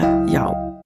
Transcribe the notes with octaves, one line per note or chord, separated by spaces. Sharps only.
C#2 F#3 E4 D#5 F5 G5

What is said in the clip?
jouw